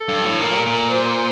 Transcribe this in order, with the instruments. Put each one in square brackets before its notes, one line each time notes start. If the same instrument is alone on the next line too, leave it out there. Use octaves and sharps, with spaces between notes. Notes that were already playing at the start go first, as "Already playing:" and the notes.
Already playing: [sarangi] A4
[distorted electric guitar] G2
A2
[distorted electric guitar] A#2 [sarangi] A#4
[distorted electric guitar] A#2
[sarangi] C5